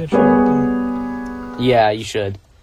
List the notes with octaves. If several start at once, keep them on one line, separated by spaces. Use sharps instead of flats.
G3 B3 G#4 C#5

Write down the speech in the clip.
need to check it then. Yeah, you should.